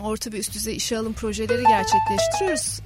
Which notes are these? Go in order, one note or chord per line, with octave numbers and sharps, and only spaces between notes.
B4
A5
A4
A5
A5
E5
G#5
D#5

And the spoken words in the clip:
Orta ve üst düzey işe alım projeleri gerçekleştiriyoruz.